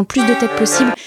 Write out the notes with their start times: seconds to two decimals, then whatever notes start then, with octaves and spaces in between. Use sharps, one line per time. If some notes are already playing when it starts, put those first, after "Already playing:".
0.18 C#4 G4
0.50 D3
0.72 D2 B2 F3